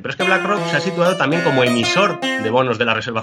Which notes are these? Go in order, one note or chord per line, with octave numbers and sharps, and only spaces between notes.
F4
E3
D5
C3
D#5
F4
C4